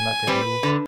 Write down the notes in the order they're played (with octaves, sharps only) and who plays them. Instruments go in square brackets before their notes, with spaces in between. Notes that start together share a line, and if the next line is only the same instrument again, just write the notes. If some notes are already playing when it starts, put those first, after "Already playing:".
Already playing: [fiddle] G#5
[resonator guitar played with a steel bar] G3 C4 [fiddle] B4
[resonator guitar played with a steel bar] D3